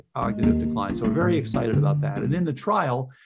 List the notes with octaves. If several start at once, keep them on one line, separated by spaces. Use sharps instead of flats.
G#3
D#2
F4
A3
A2
F4
D3
C2